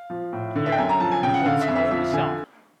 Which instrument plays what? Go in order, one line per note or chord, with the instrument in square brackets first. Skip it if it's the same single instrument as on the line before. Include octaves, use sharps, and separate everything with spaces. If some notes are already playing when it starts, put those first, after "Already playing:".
Already playing: [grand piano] F5
F3
A2
D3
E5
G5
F#2 G#5
A#5
F3 A5
G#5
C#3 G5
F#5
D3 F5
E5
F2
E5
F3 E5
D3 G#5